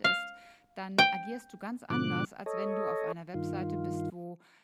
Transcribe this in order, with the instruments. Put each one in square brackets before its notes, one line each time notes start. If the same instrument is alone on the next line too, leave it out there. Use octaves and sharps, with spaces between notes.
[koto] F5
G5
[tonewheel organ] G#2 B2 D3 F3 D6 F#6
A4 C#5 D#5
G2 D#3 F4